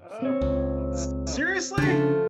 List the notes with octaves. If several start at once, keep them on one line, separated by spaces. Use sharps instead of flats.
C4 C#5
C#2
C#3 F3 A3 C#4 D4